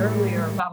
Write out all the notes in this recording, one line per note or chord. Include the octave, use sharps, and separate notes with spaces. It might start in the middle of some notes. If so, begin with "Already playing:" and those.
Already playing: A2 G3 A#3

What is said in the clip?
earlier about